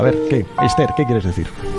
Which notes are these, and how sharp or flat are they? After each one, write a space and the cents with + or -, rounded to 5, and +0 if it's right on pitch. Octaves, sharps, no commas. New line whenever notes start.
D#4 +0 A#4 +0
F#5 -10 C6 +30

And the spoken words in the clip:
A ver, ¿qué? Esther, ¿qué quieres decir?